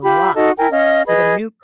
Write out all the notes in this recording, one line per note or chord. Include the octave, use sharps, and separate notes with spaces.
F4 G4 B5
D#4 F#4 A4 D#5
E4 A#4 G5 G#5
C#4 D#5 F5
G#4 B4 D#5 B5